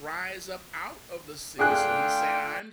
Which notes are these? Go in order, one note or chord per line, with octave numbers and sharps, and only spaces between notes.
A3 D4 F4 G#4 G5 F#6